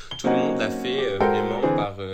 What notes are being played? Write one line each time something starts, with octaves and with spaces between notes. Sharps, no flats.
G7
F#3 A#3 C4 C#4 D#4 F#5
G4
G#3 F#4 A4 A#4 C5 G5
D3 E3 C4 G#4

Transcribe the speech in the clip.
Tout le monde l'a fait vraiment par,